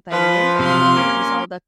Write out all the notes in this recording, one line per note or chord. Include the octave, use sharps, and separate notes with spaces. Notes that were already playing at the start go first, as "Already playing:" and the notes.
F3 B4
C3 F5 C6
A#3 C#4